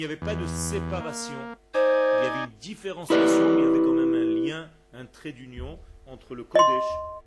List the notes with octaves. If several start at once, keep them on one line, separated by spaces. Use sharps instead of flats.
E2
A#3
D#4 C5 D5 G#5
E4 G4 B4 D5
D#5 C6